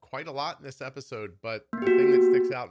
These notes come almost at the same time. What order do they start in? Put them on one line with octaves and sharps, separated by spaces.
A#3 B3 G4 F#4